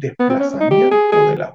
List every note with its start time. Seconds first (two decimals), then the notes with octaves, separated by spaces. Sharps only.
0.20 B3
0.30 C4
0.40 C#4
0.50 C#4
0.61 D#4
0.71 G4
0.91 G#4
1.12 G#4